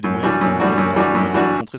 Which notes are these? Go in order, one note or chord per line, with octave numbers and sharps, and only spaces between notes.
F#2
E3 G3 D4 F#4
F#2
E3 G3 D4 F#4
F#2
E3 G3 D4 F#4
F#2
E3 G3 D4 F#4